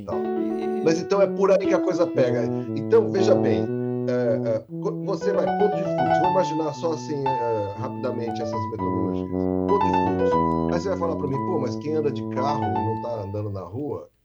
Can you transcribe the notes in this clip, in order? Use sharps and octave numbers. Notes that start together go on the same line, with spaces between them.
A3 F#4
F#4
E4
F#4
F#4
F#3
E4
B2
A2
A2 F#4
B2
E3
F#3 B4
D5
F#5
F#5
E3 D5
E5
F#5
E5
F#5
D3 A5
B2
A5
A2
F#5
D5
B5
F#2 B5
F#2
B5
F#2 A5
A5
F#4
B4
E2 B5
F#2
A2 B5
A2
B5
A5
F#5
A5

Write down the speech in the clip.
e tal. E, e... Mas então é por aí que a coisa pega. Então, veja bem, é, é, você vai, ponto de fluxo, vou imaginar só assim, é, rapidamente essas metodologias. Ponto de fluxo. Aí você vai falar para mim, pô, mas quem anda de carro e não está andando na rua,